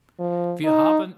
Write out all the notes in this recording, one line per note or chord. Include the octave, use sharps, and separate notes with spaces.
F3
D#4